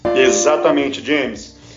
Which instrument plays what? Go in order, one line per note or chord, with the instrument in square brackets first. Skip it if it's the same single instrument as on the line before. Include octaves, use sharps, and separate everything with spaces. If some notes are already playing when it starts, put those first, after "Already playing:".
[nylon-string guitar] F4 [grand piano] D5